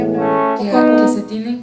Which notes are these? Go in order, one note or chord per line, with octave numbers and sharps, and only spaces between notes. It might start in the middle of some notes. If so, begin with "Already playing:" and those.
Already playing: A2 E3 G#3
A3 C#4
B3 D#4